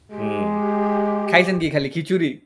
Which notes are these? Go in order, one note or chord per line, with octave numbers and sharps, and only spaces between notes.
G#3 G4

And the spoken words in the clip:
হুম। খাইছেন কি খালি খিচুড়ি?